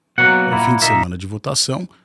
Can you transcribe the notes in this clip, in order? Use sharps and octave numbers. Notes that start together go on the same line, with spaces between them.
B2 F#3 A#3 F#5
A#2 A#3 E4
A#2 A#3 D#4 E5